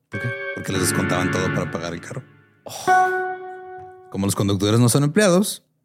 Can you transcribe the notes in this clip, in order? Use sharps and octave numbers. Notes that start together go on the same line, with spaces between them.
G4 C#5
G#2 D3 A3 C#4 F4 F#4
F#4 F#5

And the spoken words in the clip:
¿Por qué? Porque les descontaban todo para pagar el carro. Como los conductores no son empleados,